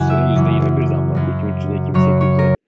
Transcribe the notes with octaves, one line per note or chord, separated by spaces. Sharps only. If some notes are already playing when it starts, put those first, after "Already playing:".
Already playing: F#2 C#3 E3 F#5 G#5
E5
F#2 E3
F#2 C#3 F#3
F#2 C#3 F#3 C#5
C#5
A#4